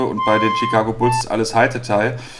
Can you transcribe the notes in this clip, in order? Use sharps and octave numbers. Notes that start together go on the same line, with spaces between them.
C6
A5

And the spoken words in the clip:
und bei den Chicago Bulls ist alles Heiteteil,